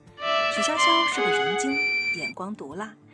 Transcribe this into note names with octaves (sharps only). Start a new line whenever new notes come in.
D5 E5
D5 C6
G#4 F#5
D7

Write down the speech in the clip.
曲筱绡是个人精，眼光毒辣。